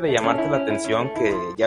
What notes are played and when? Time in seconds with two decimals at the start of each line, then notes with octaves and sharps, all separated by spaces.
0.08 A3
0.24 C#4
0.38 E4
0.54 C#4
0.70 E4
0.84 C#4
1.00 A3
1.16 E4
1.31 F3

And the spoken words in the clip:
de llamarte la atención que ya